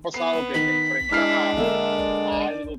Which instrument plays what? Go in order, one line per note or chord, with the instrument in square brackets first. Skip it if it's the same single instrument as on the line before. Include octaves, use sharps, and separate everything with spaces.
[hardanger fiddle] B3 [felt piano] C7
[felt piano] D#3 [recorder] B6
[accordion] G#3 [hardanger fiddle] D4 [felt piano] E4 F6 C7
[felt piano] D3 A#3 [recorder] E5
[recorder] D5